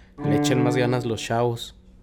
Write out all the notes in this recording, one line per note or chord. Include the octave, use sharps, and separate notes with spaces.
D3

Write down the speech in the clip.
le echen más ganas los chavos.